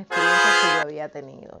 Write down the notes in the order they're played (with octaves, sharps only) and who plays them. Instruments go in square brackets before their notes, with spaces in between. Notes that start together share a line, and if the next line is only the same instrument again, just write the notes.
[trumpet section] B3 F4 G#4 B4 C5